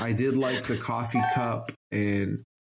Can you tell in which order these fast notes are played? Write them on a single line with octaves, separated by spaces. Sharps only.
F#4 A5 G5